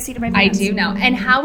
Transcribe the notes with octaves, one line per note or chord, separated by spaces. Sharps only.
A#3
F#3
G3
G#3